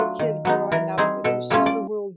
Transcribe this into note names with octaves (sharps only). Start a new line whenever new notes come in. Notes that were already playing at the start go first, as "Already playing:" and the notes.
Already playing: F#3 A3 D4 F4
D#3
F#3 B3 D#4
E3 A#4
G3 C4 D#4 G#4
B2 A4
G3 A#3 C#4 F4 A4
D5